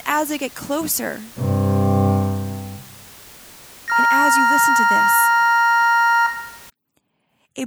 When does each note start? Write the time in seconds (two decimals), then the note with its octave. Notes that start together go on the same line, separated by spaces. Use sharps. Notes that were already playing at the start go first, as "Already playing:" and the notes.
1.38 G2 C3
3.88 A#5 F6 A#6